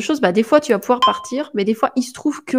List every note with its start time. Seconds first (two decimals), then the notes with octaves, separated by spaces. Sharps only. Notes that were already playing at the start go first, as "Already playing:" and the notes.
1.02 C6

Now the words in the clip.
choses, bah, des fois tu vas pouvoir partir, mais des fois il se trouve que